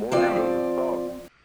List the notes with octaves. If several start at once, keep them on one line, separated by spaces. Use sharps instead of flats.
F3 C4 D5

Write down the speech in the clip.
want it. doesn't stop.